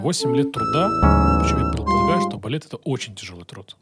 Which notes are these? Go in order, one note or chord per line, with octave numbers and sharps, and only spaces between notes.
C#4 A4
A1 E2 E6
D2 G#2 C#3 F#3 C#4
G3 G#3 F4 C6